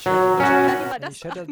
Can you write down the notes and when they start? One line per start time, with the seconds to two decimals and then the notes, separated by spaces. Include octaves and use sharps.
0.06 F#3
0.40 C#4 F#4